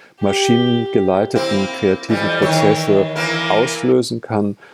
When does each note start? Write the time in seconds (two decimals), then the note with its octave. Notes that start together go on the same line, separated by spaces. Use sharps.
0.21 G4
1.35 A#3 C4 E4
2.09 F2 E3 G3
2.42 D#3 E3 C#5
3.16 E3 A#3 A#4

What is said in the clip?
maschinengeleiteten kreativen Prozesse auslösen kann.